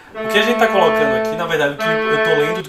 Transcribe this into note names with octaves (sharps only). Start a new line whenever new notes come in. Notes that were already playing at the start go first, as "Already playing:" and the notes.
A3
A3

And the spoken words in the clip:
o que a gente está colocando aqui, na verdade, o que eu estou lendo do